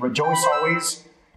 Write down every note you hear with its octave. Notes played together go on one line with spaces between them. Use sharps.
G5
B5
C5
E6